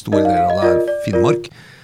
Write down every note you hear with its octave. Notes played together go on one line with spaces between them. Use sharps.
D#4 A#4 D5 D#5
F5
F5
D#5
F4 A#4 D5 D#5
D5
F4 A#4 D5